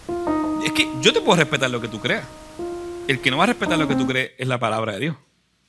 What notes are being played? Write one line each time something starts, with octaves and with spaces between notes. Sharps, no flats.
F4
D#4
D#4
F4
D#4
C#4
C4